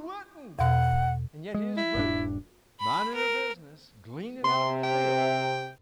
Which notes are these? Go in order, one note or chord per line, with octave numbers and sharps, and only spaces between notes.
E2 B2 F#5
G#3
E4
D#1 G2 D4
B5
A#4
C3 C6
G5